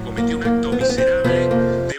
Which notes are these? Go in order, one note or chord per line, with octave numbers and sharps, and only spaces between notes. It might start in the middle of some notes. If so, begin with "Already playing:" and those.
Already playing: A2 F#3
A#3
A#3
B3
C4
B3
C4
F2 C3 F3 B3
A#3